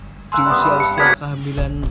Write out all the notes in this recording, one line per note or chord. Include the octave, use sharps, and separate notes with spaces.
A#3 G#5 C6 E6 F#6
G3 B3 E5 B5
G2
C#7
A#3 B3 D4 F#4 G#4 G#6 B6